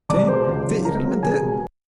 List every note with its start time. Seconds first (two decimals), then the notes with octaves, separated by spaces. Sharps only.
0.09 C2 D5 D6
0.28 B2 G#3 C5 C6
0.47 C#2
0.67 C#3 F#3
0.85 C#2 A#4 A#5
1.04 C#3 F#3
1.23 C2 G#4 G#5
1.42 B2 G#3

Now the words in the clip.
Sí, sí, y realmente